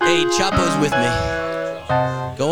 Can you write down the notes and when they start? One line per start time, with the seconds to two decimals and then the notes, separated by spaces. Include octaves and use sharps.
0.01 F4 G#4 G#5 C6 F#6 G6
0.51 C2 G3 C#4 D#5 E6
0.92 E3 C#5 G#5 E6 F#6 G#6
1.89 C3 C5 D#5 F#5 A5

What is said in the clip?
Hey, Chapo's with me. Go